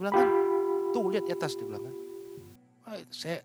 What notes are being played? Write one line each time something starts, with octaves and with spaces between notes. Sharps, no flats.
F4 G4 B5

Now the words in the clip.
bilang kan, tuh lihat di atas dia bilang kan. saya